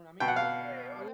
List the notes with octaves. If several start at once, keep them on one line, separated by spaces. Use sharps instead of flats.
B2 G5
F#5
F5